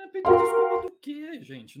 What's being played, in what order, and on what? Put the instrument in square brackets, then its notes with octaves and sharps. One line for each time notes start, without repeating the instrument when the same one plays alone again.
[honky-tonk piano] F#4 G4 A#4 F5 C6